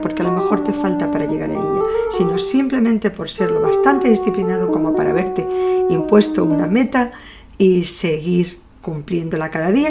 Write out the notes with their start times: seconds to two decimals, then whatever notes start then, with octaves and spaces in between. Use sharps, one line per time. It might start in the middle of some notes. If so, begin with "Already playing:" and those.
Already playing: D#4
0.25 F#4
0.37 G4
0.50 D4
0.63 D4
0.76 D4
1.29 D#4
1.55 G4
1.81 A4
1.94 A#4
2.07 A4
2.14 F#4
2.20 G4
3.38 A4
3.64 G4
3.90 F#4
4.16 F#4
4.42 A4
4.69 D#4
4.94 F#4
5.99 D#4
6.25 D#4
6.50 D4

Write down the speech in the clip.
porque a lo mejor te falta para llegar a ella, sino simplemente por ser lo bastante disciplinado como para haberte impuesto una meta y seguir cumpliéndola cada día